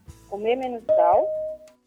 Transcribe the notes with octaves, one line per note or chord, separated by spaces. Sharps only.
D#5